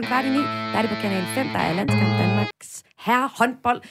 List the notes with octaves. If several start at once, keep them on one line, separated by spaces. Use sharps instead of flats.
A2 A3
E6
F#2 C#3
A2 G#3 G#4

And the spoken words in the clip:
kvart i ni, der er det på Kanal 5, der er landskamp Danmarks herre håndbold